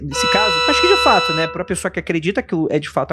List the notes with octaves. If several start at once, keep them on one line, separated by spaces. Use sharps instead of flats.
B4 E6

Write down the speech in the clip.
nesse caso, mas que de fato, né, para pessoa que acredita que é de fato